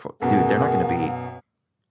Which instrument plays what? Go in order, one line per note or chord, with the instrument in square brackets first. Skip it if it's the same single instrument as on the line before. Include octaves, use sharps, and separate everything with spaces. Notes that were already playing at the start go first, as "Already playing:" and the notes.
[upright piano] F#2 B2 [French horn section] A3 G#4 A#4 [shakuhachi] F#5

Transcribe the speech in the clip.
For, dude, they're not going to be.